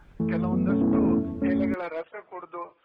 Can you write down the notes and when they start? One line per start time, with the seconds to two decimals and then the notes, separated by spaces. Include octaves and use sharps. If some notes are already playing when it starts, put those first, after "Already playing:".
0.20 F#2 E3 A3
0.45 F#2
0.52 F#3 B3
0.69 B2 A3 C#4
0.81 B3 E4
0.93 E2 A3 C#4
1.05 E3 A3
1.17 F#2
1.41 F#2 A3 C#4